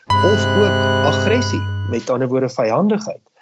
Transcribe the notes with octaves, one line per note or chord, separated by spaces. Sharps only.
G2 C3 G#3 B5 F#6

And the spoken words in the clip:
of ook aggressie, met ander woorde vyandigheid,